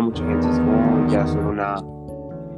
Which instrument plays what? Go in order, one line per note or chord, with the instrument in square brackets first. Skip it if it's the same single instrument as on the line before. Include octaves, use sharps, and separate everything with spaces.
[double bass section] E2 D#3